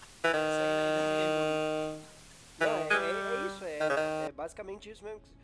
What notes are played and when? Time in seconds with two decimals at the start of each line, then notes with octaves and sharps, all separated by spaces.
0.24 E3
0.34 D#3
2.61 E3
2.66 D#3
2.90 G#3
2.94 G3
3.81 D#3
3.90 C#3
3.97 D#3